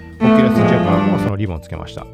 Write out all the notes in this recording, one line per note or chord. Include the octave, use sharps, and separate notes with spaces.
A3 B3
A2 F3 G#3
G2 D4